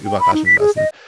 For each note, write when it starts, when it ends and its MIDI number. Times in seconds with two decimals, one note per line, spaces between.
0.06 0.19 79
0.20 0.31 83
0.34 0.43 63
0.46 0.56 95
0.59 0.71 68
0.77 0.87 75